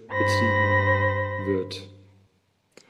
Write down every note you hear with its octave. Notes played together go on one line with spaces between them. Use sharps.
G2 C5 B5 A#6